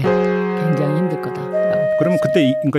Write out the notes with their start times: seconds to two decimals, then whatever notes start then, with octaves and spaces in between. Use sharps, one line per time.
0.04 F#3 G#4 C5
1.53 D#5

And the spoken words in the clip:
네. 굉장히 힘들 거다라고 보고 그러면 있습니다. 그때 그러니까